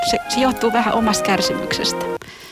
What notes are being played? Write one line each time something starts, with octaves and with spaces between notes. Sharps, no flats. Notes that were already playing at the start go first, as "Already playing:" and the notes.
Already playing: F5
G#3 C4 D#4 G#5
F#5
D#3 F#3 C4 D#4 D#5
C5
F3 C4 D#4 A#4